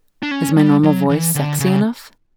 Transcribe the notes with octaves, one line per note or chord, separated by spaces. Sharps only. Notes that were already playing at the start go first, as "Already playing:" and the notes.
D4
C#4
G3
F#3
E3
D3
C#3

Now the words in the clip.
Is my normal voice sexy enough?